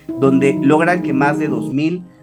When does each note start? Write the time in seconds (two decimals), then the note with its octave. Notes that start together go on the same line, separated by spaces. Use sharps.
0.09 E4
0.26 F#3
0.40 D#4
0.57 D#3
0.72 G#4
0.87 A3
1.03 D#4
1.18 D#3
1.34 G#4
1.49 A3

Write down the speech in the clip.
donde logran que más de 2.000